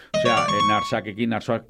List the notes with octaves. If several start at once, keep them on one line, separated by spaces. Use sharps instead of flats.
D#5
C#5
D5
C#6
C#6